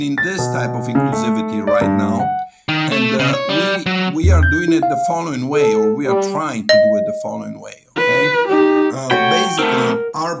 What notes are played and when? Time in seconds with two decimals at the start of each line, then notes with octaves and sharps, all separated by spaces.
0.18 A6
0.38 B2
0.95 C#3
1.12 A3
1.67 D5
1.81 G2
2.20 F#5
2.69 D#3
2.92 A3
3.19 C#3
3.33 C#5
3.49 G3
3.86 F#3
4.24 E2
4.43 G6
4.68 E4
4.83 F5
5.52 A4
6.05 G3
6.69 D#5
7.97 B4
8.48 D#4 G4
9.11 A3 F#4 C#5 G5 B5
9.59 A3 C4 A#4